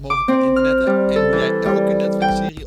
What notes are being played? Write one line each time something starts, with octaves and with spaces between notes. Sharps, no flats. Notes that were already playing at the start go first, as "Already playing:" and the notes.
D6
C4
F6
G3
A4
E3
G3
G5